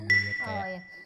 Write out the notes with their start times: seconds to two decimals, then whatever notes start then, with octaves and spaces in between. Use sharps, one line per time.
0.10 B6